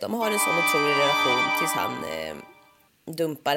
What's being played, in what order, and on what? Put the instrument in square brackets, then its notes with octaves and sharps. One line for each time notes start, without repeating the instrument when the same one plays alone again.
[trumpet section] D4 D#4 G#4 G5 B5 D6